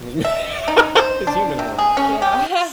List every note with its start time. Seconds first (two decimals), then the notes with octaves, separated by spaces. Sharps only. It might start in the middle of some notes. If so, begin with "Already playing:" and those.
0.24 E5
0.68 D#4
0.95 C5
1.27 D4
1.59 C3
1.78 G#4
1.97 C#4
2.22 G4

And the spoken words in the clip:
his, his human horn. Yeah.